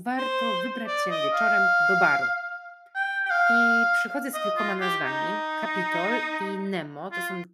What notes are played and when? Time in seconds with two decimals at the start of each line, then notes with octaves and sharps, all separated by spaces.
0.18 C5
0.87 D5
1.11 D#5
1.34 F5
2.95 G5
3.25 G5
3.31 F5
4.34 D#5
4.57 F4
4.81 G4
5.04 D#4
7.12 F4